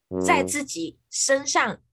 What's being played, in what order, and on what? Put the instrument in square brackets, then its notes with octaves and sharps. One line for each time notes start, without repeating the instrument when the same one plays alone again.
[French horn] F#2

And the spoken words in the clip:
在自己身上？